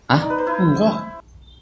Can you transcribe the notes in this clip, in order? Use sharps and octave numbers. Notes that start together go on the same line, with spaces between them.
D5
D#4
B4
C5
E4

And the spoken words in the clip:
ah Enggak.